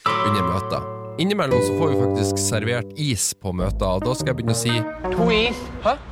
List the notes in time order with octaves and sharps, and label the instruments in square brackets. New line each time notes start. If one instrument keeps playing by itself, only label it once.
[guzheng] A2 F#3 [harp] B5 D6 [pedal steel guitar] C6 E6
[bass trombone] G2 [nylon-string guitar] B4
[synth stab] G#1
D#4
D#2
A#2
D#4
F#3
F3
C6
B3